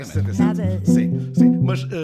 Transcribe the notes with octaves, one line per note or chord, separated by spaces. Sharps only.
G2
F3 B3
G2
F3 B3
C3
F3 B3
C3